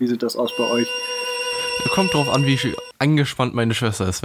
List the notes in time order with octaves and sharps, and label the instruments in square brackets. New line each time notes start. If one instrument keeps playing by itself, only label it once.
[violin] B4 F7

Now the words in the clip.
Wie sieht das aus bei euch? Kommt drauf an, wie angespannt meine Schwester ist.